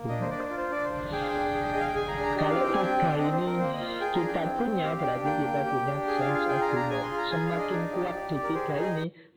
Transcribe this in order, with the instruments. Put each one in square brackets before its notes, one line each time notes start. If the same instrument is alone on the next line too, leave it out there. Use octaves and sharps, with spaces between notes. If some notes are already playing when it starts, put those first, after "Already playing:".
Already playing: [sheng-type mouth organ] A#3
D4 D#5
C5
D4 D5
C5
D5
F4
C5
D4 D5
C5
D4
G#4 G5
F5
D4 G5
G#4
G#4 D#5
F5
G5
G#4 G#5
A#5
D4
A#5
G4 D#5
F5
C4
G5
G#5
D4
G5
D4
C4 D#5
C5
C4
A#4
A#3 C5
D#5
F4
F5
G#4 G5
A#5
D4
G5
C4
C4
G4 F5
F5
D4 G5
A#3 G5
A#3
G4
D4
G#4 G5
F5
F4
F5
G#4 G5
A#5
D4
A#5
G#4 G#5
C6
F4
A#5
G#4 G#5
F5
D4
D#5
D#4 D5
G4
G4
G4
A#4
G#4 C5
D#4
D#5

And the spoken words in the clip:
humor. Kalau tiga ini kita punya berarti kita punya sense of humor. Semakin kuat di tiga ini